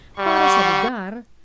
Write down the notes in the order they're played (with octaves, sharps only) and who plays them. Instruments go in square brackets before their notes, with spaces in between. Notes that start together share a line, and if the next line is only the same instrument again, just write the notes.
[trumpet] G3 [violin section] F#5 C#6